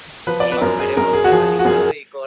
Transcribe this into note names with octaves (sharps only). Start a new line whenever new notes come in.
F3 B4
D5
B4
F#2 A#4
G#4
F#2 A#4
G#4
F#4
F3 G#4
F#4
F#2 G#4